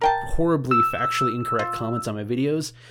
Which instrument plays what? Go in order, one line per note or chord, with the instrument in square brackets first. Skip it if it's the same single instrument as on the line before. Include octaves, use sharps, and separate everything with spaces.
[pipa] A#4 G5 A5
[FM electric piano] E6
[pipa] F4